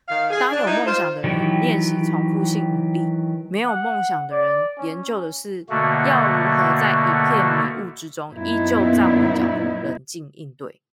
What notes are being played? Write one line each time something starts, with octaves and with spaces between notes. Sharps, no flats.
D#3 F5
G#4
D4
D#4 E4
F4 C5
D#3 E3 F#3 G4
F#5
D5
C#4
B2 D3 A3 A#3 F#4
F#2 A#2 F#3 B3 D#4 E4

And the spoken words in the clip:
当有梦想的人练习重复性努力，没有梦想的人研究的是。要如何在一片迷雾之中依旧站稳脚步，冷静应对？